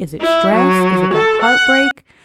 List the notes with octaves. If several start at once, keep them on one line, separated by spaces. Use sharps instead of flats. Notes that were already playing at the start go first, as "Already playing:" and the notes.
E4
F#3
A4
F#5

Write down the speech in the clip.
Is it stress? Is it that heartbreak,